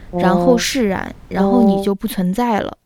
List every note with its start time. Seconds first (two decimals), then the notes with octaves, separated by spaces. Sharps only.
0.14 F3
1.38 G3